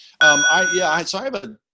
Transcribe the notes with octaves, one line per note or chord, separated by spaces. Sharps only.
F#6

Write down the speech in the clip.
Um. I yeah. I, so I have a